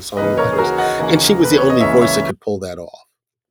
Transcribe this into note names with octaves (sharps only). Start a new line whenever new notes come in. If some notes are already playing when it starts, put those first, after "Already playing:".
D#2 C#3 E3 A#3 D#4 B4 D#5
A#4 C#5
G#4
F#4 A#4
D#5 F#5
D#2 C#3 E3 A#3 D#4
B4
C#5
D#5
C#2 C#3 E3 A#3 C#4 C#5 E5
C#5 E5